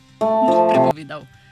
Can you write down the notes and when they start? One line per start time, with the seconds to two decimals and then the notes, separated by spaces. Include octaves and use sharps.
0.21 A3
0.48 F3
0.74 C3